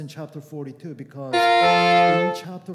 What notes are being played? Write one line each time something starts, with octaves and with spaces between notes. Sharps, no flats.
F4 A#4
F3 A4